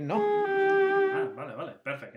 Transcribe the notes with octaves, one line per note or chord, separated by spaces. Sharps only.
G#4
G4